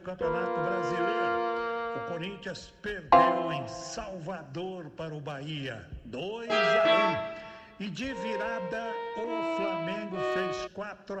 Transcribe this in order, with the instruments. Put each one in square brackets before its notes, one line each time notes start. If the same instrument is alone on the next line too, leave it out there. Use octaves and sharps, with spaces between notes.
[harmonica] A#3 [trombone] F4 [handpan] B4
[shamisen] E3 C4 F4
[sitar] A#3 G4 G#4 [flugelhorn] E5
[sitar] A3 D4 E4
[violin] A#4 C5
A#4
E4
F#4 D#5